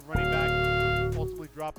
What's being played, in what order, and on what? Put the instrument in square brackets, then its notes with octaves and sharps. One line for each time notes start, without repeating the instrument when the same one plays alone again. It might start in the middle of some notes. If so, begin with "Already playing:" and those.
[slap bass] D1 [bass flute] F#4 [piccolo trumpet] F5